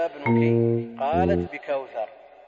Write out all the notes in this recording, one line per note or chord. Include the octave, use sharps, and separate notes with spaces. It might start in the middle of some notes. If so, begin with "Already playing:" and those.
A#2 A#3
F2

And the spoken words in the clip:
ابنك؟ قالت بكوثر